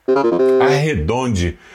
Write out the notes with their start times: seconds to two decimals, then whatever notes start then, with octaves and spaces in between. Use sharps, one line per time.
0.08 C3
0.16 C#3
0.24 A#2
0.31 F2
0.39 C3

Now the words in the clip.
Arredonde